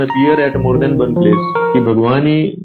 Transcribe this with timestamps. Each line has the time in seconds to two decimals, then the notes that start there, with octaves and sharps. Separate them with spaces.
0.10 A#5
0.54 A#1
0.75 D#3
1.16 F3
1.33 C#6
1.55 A#4